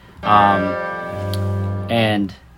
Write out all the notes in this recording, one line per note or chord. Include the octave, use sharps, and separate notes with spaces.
F2 G3
G2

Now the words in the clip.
Um, and